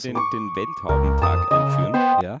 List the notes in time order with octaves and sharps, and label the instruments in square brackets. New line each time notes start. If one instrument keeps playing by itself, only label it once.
[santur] C#6 D6
[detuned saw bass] C#2 [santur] A#4
[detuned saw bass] F2 [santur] A5 D#6
[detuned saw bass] C#3 [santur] D#5 D#6
[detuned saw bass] B3 [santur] C5 G5